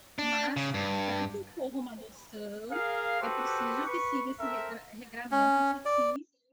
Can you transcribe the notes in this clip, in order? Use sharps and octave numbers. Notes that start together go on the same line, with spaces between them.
D4
C#3
G2
G#4 A#4 F5
F#4 G4 A4 B4 C5
B4 C#6
C4 A4 A#4 E5
C#4
D5